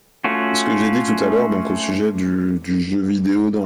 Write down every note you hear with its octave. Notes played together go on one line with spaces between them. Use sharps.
A3 C#4 F4 F#4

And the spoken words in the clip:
ce que j'ai dit tout à l'heure, donc au sujet du, du, jeu vidéo dans